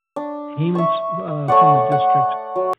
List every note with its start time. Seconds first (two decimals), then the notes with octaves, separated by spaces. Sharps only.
0.16 D4
0.75 E5 C#6
1.48 A3 C#5 D5 F#5
1.92 F#5
2.56 F#3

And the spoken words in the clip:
payments uh, from the district,